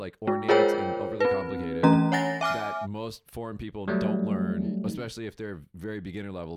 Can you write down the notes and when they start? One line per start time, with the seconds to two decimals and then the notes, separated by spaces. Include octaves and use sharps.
0.27 G#3
0.49 F4 G#4 A#4 C5 C#5 G5
1.20 C4 B4
1.83 E3 A3 C#4 A#5
2.12 C#5 F#5 G#5 A6 A#6
2.41 E5 G#5 D6 F6
3.88 F#3 G3 A3